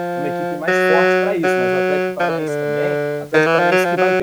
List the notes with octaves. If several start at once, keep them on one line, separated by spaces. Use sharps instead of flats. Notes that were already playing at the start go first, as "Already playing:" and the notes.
Already playing: F3
F#3
F#3
F3
E3
D#3
D3
D#3
E3
F3
F#3
F3
F#3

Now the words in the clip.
uma equipe mais forte para isso, mas o Atlético Paranaense também, o Atlético Paranaense que vai ter